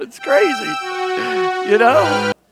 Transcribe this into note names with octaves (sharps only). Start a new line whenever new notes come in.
G5 E6
F#4
G#2 B4 G5 F6